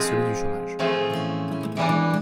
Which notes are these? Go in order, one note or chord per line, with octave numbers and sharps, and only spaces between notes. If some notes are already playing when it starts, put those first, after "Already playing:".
Already playing: F3 G#3 C4 F4 G#4
F3 A3 C4 F4 G#4
E3 G3 A#3 D4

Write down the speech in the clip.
celui du chômage.